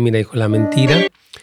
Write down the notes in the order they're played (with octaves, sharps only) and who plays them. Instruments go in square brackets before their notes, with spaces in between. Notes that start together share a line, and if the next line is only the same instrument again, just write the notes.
[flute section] D4 D#5
[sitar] G4 C#5